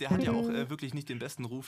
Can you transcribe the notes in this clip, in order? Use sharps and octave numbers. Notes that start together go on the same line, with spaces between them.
F#3
C4
A#3